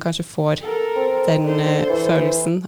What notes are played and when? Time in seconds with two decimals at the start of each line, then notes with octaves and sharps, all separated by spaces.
0.61 A4 A#4
0.96 C4
1.44 D3 A4 C5
1.89 E3